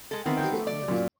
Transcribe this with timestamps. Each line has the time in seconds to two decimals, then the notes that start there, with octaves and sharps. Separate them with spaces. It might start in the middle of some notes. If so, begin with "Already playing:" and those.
0.11 G#3 A4
0.26 D#3 E3 B3 C4
0.37 D#3 G5
0.53 A3
0.67 D5
0.88 F#2 A#2